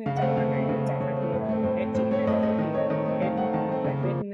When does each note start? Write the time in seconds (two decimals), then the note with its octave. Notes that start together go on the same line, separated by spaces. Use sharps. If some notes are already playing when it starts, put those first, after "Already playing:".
0.06 C#3 F5
0.17 F#5
0.21 A3 C4 F5
0.37 C#3 F5
0.54 A3 C4
0.69 C#3
0.84 A3 C4
1.00 C#3 C#5
1.17 A3 C4
1.33 A2
1.48 A3 C4
1.64 A2 C5
1.79 A3 C4
1.95 A2 C5
2.11 A3 C4 C#5
2.27 A2 D#5
2.43 A3 C4 D#5
2.59 D#3 D#5
2.74 A3 C4 C#5
2.90 D#3 D#5
3.06 A3 C4
3.22 D#3 F5
3.37 A3 C4 F#5
3.53 D#3 A5
3.69 A3 C4
3.84 C#3
4.01 F3 A#3